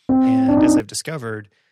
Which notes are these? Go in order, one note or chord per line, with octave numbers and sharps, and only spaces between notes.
C4
D4
D#4